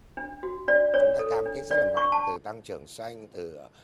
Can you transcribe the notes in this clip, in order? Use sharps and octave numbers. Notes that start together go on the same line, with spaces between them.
D4
F#4
D4 D5
D4 C#5
A4
D4
D4 D5
D4 C#6
A5